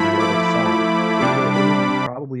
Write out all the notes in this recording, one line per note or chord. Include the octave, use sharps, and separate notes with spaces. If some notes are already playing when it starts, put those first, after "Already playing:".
Already playing: F3 A3 E4 B5
D6
C3 G3 D4 D6
B5